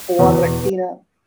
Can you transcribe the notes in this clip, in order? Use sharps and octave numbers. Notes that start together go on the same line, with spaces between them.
E2 B2